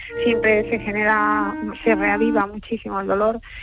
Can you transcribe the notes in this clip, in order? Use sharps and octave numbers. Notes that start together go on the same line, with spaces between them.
C2 A#2 A3 D4 A#4
A#4
D4
D4
D#4
D#4
D4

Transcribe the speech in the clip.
siempre se genera, se reaviva muchísimo el dolor